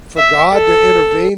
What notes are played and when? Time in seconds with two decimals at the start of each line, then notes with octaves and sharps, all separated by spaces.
0.16 E5
0.52 A4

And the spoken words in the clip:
for God to intervene,